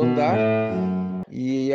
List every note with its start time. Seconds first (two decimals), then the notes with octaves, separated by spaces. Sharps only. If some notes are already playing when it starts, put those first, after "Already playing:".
Already playing: B2
0.29 A2
0.70 F#2